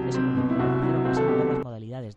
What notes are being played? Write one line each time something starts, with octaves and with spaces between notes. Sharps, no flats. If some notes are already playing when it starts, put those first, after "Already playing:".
Already playing: C2 B2 F#3 G4
C4
B2
E4
C2 F#4
F#3 E4
C4 F#4
A4
B2 G4